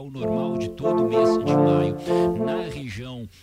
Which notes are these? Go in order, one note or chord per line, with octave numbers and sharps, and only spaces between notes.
F3 A3
F3 A3
F3 A3
D3 F3
F3 A3
F3 A3